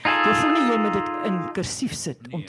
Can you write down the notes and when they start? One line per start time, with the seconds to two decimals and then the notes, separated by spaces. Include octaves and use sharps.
0.05 D#4 F4 G#4 A4